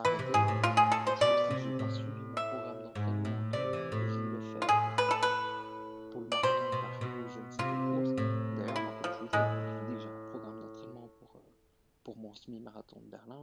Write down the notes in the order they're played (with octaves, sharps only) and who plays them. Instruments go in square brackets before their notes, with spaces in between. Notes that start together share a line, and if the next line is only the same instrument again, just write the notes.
[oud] E3 [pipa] B4
[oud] C3
[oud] G#2 [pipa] G#4
[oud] A2
[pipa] F4
G#4
A4
C5
[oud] B2 [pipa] D5
[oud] C3
A2
[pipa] E5
[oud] G#2
A2
[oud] C3 [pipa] D5
[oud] E3
A2
[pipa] F4
[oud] A2 [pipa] G#4
[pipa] B4
A4
B4
D5
[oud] B2 [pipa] C5
[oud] B2
B2
[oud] C3 [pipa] F4
[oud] A2
[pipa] F4
E4
F3
[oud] A2 [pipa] G#3